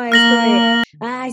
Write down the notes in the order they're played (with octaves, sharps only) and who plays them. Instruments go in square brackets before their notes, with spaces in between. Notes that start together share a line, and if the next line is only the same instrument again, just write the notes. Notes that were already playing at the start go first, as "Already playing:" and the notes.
[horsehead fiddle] A#3 [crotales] F6 A#6 F#7